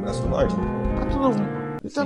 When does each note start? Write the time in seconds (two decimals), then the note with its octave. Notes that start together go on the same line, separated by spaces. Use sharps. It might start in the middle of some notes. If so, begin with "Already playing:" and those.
Already playing: A#2 G3
0.08 C3 C4
0.24 A#2 F3
0.41 F#3 G#3
0.58 B2
0.63 A#3
0.74 C4
0.85 A3
0.90 D#4
0.97 A#3
1.06 F3 A3
1.22 D3
1.39 A#3
1.55 D3